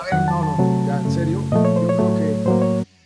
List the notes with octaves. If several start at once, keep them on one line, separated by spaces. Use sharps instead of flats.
F2 D#3 F#3 F#5
A5
A5
C3 F#3 A3
F#2 C#3 A3
A#2 F3 A3 D#5
C#5
C5
C#5
A2 F#3 A3
A2 F#3 A#3 C5
C#5